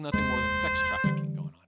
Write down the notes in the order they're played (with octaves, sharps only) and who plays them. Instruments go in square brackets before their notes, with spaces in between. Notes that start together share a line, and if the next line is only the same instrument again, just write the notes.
[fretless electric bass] F1 D#2 G#3 [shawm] C5
[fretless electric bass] D3 E3 G3